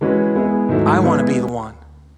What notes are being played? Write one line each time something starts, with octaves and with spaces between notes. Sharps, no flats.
E3 G#3 C#4 F#4 B4
G#3 B3 E4 G#4
G#2 D#3 F#3 A3 E4
E3 G#3 B3 E4